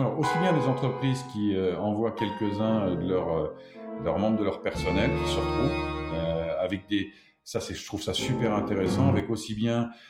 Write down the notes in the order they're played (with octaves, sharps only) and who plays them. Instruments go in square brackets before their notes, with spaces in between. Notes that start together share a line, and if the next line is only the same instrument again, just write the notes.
[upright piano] G#4 B4 F#5 G5 B5 C6
[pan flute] C5 [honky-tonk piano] A#5
[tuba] F1
[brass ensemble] A3 A#3 E4
[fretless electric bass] D2 E3 C4 [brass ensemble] F4 C#5 [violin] A4
[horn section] D#3 [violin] D#4 D#6
[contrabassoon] A1 [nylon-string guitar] C4 G4 A4
[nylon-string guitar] G2 A#2 C#4 [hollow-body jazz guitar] F#3